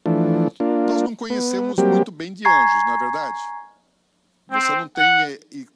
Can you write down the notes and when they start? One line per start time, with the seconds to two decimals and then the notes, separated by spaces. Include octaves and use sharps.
0.06 E3 F3 A3 D4
0.60 A#3 D4 F4
1.30 B3
1.78 F#3 G3 A#3 C4 G4
2.45 G#5 A#5 C#6 G#6 C7
4.51 C4
4.97 F#5